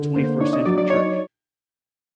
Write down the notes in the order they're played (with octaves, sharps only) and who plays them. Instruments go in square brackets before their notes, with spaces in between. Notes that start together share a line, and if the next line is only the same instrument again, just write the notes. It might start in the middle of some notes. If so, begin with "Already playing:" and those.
Already playing: [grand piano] D3
[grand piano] A#3 [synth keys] C5
[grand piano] D4 [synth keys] C#5
[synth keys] D#5
[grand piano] F#3 [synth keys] D5
[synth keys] D5
[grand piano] D#4 [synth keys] C#5